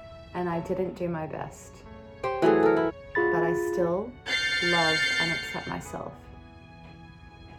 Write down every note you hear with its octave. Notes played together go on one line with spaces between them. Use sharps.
G4 C5 G5
E3 F#3 A3 G#4
A4 A#4
E4
F4 G#4 B5 A6
F6 G6 A6 C7 C#7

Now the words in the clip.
and I didn't do my best. But I still love and accept myself.